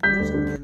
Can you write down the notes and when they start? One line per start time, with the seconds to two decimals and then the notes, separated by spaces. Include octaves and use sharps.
0.03 G3 G6 B6
0.19 D2
0.34 D3